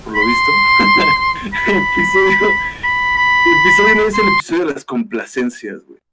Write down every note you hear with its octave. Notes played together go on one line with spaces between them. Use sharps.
B5
C6
B5
B5
B5
C6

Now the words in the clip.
por lo visto. episodio, episodio 9 es el episodio de las complacencias, güey.